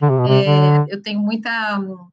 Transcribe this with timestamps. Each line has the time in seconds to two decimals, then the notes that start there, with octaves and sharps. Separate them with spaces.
0.02 D3
0.10 C3
0.18 B2
0.27 C3
0.45 D3